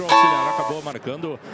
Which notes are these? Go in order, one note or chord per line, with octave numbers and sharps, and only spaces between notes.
E4 C#5 A5